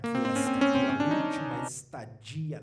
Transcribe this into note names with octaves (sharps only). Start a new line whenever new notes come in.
A#3
C4
C4
C#4
C4
C#4
C4
C#4
D4
D#4
D4